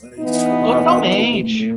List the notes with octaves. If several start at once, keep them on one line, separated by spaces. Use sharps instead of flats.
E3 B3 D#4